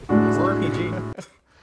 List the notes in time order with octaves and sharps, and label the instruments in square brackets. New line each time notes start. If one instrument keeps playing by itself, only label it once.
[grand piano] A2 G#3 D4 F#4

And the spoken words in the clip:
It feels Or like. RPG.